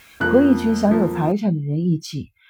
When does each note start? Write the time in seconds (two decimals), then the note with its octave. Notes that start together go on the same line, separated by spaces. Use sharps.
0.20 F2 F3 A#3 F#6
0.89 F2 F3 A#3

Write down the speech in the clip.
和一群享有财产的人一起